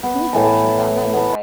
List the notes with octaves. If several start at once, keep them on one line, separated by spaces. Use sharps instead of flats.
B3
A2 E3 A5
B3 A5